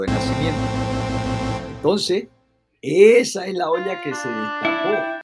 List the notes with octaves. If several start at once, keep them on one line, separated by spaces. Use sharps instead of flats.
A#1 A2 C4
F4
D4
E4
G5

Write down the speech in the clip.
de nacimiento. Entonces, esa es la olla que se destapó,